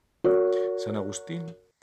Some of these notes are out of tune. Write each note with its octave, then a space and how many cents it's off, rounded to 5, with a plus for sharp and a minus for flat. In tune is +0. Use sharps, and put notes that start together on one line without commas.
F#4 -15 A#4 -30 C#5 +25